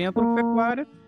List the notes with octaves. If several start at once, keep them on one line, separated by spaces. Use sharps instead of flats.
A#3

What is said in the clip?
em agropecuária